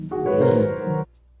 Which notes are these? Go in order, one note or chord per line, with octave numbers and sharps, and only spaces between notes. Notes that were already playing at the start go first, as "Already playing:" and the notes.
Already playing: D#3 F#3 A#3 D#4
F#4 G#4
B4 C#5
A#4 C5
D#3 F#3